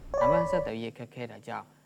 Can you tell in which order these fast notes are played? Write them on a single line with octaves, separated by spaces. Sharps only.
C#5 D5 B5